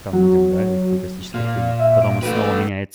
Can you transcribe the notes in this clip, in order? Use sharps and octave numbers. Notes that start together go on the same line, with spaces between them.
F#3
A#2 F5
E5
D7
A3 B4